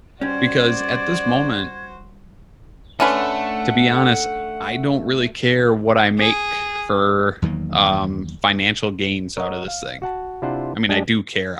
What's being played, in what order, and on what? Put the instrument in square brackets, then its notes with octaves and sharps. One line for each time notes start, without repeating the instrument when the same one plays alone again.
[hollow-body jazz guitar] G3 C#4 [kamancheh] F#4 C5 [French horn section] D5 [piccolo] G#6
[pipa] D3 C#4 B4 [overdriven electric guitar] A3 [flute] F#5
[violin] G#4
[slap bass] E2 D#3 F#3 A#3
[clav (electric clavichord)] A#4 C#5 D#5 F#5
F5
F#4 F#5 A5
C3 D4 E4 F4 C5 F#5
G#3 D4 G4